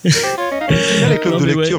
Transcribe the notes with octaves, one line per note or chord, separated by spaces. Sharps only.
A#4
G4 C5
F4 C#5
C#4 D#5
D#4 F5
C#4 A#4
D#4
G4